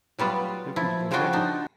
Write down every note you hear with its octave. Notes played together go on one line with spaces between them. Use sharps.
F#3 G3 B3 F4
F3 E4
C#3 F3 G3 F4 F#4 G5
D4 D#4